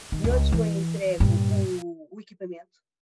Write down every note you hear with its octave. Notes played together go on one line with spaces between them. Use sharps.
D#3
C#2
E3
G2 A#2